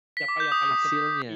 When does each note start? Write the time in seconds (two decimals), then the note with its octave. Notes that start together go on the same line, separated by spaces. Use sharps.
0.17 B6
0.28 D6
0.40 G6
0.52 D#6
0.63 D#6